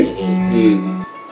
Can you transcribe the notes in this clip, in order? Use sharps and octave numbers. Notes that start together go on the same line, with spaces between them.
F#3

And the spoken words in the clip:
うん。